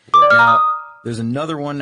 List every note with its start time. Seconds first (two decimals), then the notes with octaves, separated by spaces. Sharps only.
0.14 D6
0.22 D5
0.30 F6
0.39 A#5
0.47 D#6